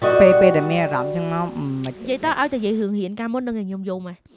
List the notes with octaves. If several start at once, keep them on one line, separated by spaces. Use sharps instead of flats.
G3 F#4 D#5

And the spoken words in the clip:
ពេលពេលដែលមានអារម្មណ៍ចឹងមកមិននិយាយតើឲ្យតែនិយាយរឿងរៀនកាលមុននឹងខ្ញុំយំហ៎